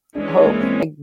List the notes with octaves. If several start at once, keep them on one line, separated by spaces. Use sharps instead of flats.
E3 G#3 C#4 D4
A#3
C4